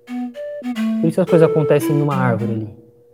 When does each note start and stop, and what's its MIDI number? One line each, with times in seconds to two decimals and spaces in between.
0.08 0.25 59
0.35 0.61 74
0.63 0.71 59
0.76 1.07 57
1.27 1.80 69
1.80 2.01 64
2.11 2.37 54
2.39 2.51 56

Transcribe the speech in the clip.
Por isso as coisas acontecem numa árvore ali.